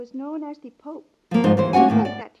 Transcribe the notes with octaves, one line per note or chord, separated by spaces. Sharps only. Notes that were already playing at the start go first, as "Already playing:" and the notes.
F3 A#3
G#2 F3 D#4 C5
D#2 E3 C5
A#3 C#4 F#4 F#5 G#5
D#2 A2 A#3
D5